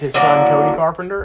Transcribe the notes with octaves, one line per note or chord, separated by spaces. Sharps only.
A2 D3 F#3 A#3